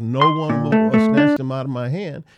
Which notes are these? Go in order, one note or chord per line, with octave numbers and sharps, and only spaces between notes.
C6
A#2
A3
A3
D4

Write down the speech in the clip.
No one will uh, snatch them out of my hand.